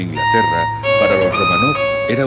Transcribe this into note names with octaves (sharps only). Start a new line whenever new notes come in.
A#5
C#5
D#6
C#5